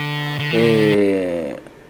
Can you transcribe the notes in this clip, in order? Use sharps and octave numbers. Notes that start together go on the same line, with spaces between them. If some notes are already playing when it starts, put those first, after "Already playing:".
Already playing: D3
D3
E3
D3